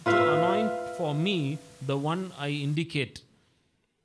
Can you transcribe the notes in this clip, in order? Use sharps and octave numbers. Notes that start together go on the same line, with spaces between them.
F4 B4 E5 F5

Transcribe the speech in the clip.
to anoint for me the one I indicate.